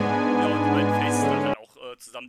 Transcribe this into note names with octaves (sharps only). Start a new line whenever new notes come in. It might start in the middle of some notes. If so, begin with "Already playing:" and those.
Already playing: G#2 G#3 B3 D4 G#5
D3 G#3 C#4